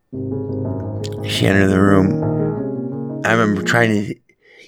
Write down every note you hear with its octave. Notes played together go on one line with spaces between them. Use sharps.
G#1 C3
C#3
G#1 C3
F#2
G#1
C#3
G#1
F#2
A#1 F3
G#3
D#3 C#4
A#2
A#1
G#3
C3 C#4
A#2
A#2 C#3
D#4
F3 G#4
G#3
A#2
D#4